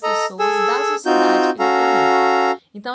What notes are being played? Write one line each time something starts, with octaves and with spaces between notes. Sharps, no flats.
A4 D#5 A#5
G#4 A4 G#5 E6
C4 D#4 F4 F#4 G6
C#4 F#4 A4 F5 A#5